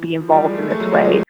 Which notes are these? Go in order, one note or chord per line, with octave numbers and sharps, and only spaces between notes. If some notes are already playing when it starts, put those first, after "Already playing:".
Already playing: E3
F3
F3 G3
G#3
A3
G#3
A3
F#3 G#3
F3 G3
F#3 G#3